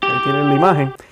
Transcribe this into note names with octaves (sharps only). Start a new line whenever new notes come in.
G4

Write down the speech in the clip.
Ahí tienen la imagen.